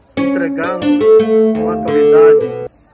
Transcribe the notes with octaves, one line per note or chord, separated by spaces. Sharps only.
C#4
D5
D4
A3
A3
D#2
D3
B2